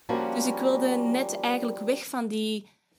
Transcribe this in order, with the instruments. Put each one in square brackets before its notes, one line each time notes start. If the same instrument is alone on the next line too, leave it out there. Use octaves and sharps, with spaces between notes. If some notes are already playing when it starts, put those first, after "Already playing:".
[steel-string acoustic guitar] F3 G3 A#3 C#4 D4 F#4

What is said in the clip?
Dus ik wilde net eigenlijk weg van die...